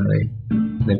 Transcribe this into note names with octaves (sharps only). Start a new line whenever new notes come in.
A#2
A3 D4
A#2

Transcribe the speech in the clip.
de- del